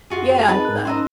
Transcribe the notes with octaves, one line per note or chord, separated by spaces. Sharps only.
F#2 F4 F#4 G#4
C4 D#4 G#4 B4 D#5 A5
G#2 A#4 F#6
C#4 D#4 C5 D#5 A#5 E6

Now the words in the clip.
yeah.